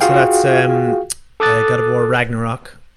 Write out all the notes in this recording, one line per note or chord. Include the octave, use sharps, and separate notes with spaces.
F4 F#4 G#4 F5 G5
A4 D6 D#6 F#6 A6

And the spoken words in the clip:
So that's um, uh, God of War Ragnarok